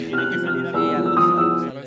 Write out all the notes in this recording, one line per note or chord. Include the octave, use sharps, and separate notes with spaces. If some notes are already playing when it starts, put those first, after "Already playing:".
Already playing: E2
C3 F6
F#6
F3
F6
C3
E2 E6
F3
E6
F3 D#6
E2 E6